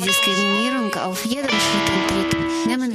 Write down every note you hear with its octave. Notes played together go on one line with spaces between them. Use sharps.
C#5
E4 D5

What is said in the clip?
Diskriminierung auf jedem Schritt und Tritt. Nehmen